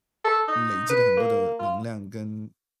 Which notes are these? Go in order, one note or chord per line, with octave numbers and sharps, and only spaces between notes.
A4
D#4
B4
A#3
F4